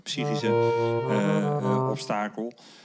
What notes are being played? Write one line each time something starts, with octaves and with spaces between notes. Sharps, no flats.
D3
A#2 A#4
A#2
C3
D#3
D3
C3